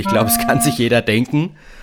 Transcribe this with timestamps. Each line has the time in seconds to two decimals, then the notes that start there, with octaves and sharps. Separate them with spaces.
0.04 G3
0.15 A3
0.24 A#3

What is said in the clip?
Ich glaube, es kann sich jeder denken.